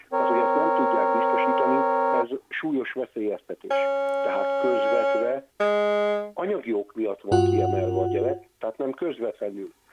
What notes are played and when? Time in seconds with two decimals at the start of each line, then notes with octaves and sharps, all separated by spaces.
0.13 C4 A#4 C#5
3.71 C#4
5.60 G#3
7.32 G2 F4 F#4 F#5